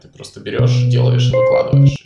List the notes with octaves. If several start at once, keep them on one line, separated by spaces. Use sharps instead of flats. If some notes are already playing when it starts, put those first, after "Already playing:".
B2
C5
C#3